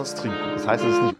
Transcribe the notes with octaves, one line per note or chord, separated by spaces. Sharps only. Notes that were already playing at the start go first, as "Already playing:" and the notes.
Already playing: D3 F3 G#3
D#4
F4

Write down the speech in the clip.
was trinken. Das heißt, es ist nicht